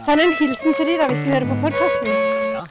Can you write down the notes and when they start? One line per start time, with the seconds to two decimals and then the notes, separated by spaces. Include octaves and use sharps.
0.14 E5
0.62 C#5
1.08 D3
1.40 G#2 B3
1.73 B4 C#5
2.06 A3 C#5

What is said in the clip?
Send en hilsen til de da hvis de hører på podkasten. Ja.